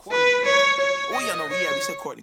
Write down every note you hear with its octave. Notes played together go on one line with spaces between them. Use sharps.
B4
C#5
C#5
D#5
C#5